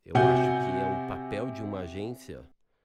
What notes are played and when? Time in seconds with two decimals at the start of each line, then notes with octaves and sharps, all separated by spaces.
0.15 C3 F#4 F#5 G#5 G6